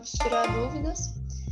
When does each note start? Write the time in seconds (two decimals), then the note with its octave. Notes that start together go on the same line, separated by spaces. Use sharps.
0.20 D4
0.32 D#5
0.44 F4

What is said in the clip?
de tirar dúvidas.